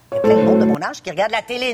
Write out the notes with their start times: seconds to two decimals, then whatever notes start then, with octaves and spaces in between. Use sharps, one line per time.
0.12 C#5
0.24 A2 A4 C5
0.44 F#3 A3